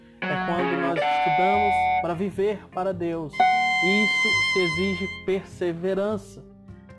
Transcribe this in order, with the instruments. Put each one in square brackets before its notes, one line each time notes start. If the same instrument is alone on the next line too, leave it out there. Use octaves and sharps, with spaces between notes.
[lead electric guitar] F#3
C#3
D5 F#5
[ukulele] F#5 [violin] C6